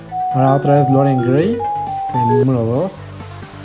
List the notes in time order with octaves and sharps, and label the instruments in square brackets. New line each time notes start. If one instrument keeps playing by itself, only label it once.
[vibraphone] F#5
F#4
F#5
G5
F4
A#4
G#5
G5
A5
G#4